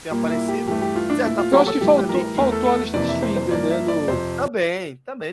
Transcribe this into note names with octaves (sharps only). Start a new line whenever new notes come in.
A#2 G3 A#3
E4
G4
G2 E3 A3 G4
G4
F4
D4
A#2 A3 E4
F4
G4
A4
A2 E3 G3 G4
A#4
E2 E3 A3 A#4
A4
A4
F2 C3 E3 A#3 D5
E5
C5
C5
G2 F3 A#3 D5
E5
D5
F2 C3 F3 C5